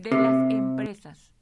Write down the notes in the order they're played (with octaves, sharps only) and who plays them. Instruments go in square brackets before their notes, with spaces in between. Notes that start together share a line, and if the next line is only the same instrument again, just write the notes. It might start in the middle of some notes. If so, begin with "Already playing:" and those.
[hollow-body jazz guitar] C3